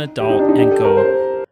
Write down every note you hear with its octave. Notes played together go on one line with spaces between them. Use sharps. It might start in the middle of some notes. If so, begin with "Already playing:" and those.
Already playing: D#4
G4
D#4
D4
D#4
G4
A4
A#4
C5